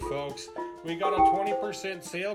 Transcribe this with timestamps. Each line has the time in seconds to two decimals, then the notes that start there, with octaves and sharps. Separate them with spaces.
0.02 F4 G#4 A4
0.56 F4 D#5
1.03 G#4 A#4 F#5 C#6 D#6
1.17 E4 G4 G#4 G5
1.51 C5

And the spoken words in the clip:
folks. We got a 20% sale